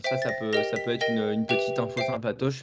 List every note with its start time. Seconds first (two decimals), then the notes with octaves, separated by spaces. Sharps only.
0.04 C5 E5 G5 B6
0.22 A6
0.29 A#6
0.53 G4 A#4 D#5 G5 A#6
0.76 B6
1.01 A#4 D#5 G5 A#6
1.49 G4 B4 E5 G5
1.97 C5 E5 G5 C7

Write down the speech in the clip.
ça, ça peut, ça peut être une, petite info sympatoche,